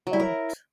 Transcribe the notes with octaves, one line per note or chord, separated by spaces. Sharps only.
F#3
E4
A#4